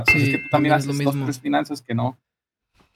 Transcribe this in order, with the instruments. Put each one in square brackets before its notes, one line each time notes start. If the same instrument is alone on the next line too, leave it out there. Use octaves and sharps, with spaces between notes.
[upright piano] C7 E7